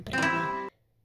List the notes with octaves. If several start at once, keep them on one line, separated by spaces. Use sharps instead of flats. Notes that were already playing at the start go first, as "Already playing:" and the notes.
G3 C4 E4